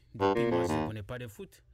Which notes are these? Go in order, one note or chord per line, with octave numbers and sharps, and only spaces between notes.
G2
A#2
F2
D#2